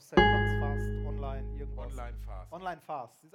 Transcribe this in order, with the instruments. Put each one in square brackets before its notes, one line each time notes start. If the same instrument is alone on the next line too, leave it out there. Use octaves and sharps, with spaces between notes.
[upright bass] G#1 [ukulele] G#4